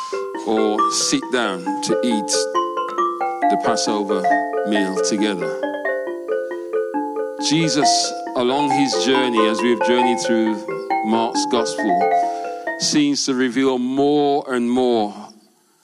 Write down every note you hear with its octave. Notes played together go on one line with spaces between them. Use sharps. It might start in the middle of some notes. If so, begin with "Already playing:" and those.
Already playing: C6
G4 B4
E4
G4 B4
E4 D6
B4
E4
B4
D4
A4 C5
D4
A4 C5
F4 C6
B4 C6
E6
F4 D6
B4 G5
D4 F5
A4 C5
D4
A4 C5
F5
D4 E5
A4 C5
D4 E5
A4 C5
D4
G4 C5
D4 D5
D5
G4 C5 E5
F4
A4 C5
F4
A4 C5
D4
A4 C5
D4
A4 C5
E4 F5
B4
E4
B4
A5
D4 G5
F4 A4 C5
D4 B5
F4 A4 C5 C6
F4 B5
C5 A5
A5
F4 G5
C5
E4
G4 B4
E4 G5
G4 B4
D4
A4 C5
D4 E5
F5
A4 C5 G5
F5
E4
B4
E4 E5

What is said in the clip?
or sit down to eat the Passover meal together. Jesus, along his journey, as we have journeyed through Mark's gospel, seems to reveal more and more